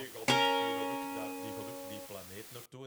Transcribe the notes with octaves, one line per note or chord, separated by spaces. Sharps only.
C#4 A#4